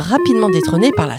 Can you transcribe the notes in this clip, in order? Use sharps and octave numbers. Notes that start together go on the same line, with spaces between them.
F4
F#4
F#4
D#4
F4
G#4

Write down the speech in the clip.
rapidement détrôné par la